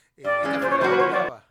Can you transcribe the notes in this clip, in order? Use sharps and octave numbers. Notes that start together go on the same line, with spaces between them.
G2 D5
E3 G#3 C#4
A#2 C5
C#5
F#3 A#3 D4 F#4 C5
B4
F3 C#5
D5